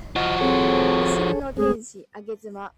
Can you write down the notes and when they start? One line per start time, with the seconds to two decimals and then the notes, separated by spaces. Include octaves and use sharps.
0.16 F3 F#4 D#5 F6
0.41 C4 G#4 A4 C#5
1.57 G#3 A3 C4 G#4